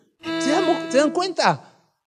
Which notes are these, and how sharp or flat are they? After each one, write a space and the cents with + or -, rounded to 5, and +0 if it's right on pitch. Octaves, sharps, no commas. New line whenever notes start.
E3 -5 E4 -10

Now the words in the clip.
¿Se dan, ¿Se dan cuenta?